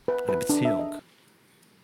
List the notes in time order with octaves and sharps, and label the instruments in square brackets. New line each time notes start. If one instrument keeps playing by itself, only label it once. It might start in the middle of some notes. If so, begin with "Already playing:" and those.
[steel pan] B4
B4
D4
E5
D#5